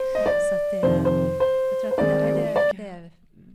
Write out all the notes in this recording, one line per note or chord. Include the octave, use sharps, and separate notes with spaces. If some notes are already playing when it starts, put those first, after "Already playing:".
Already playing: C5
D#5
D5
F2 C3 D#3 C5
C5
C5
C5
D#3 G#3 C4 D#4 D5
D5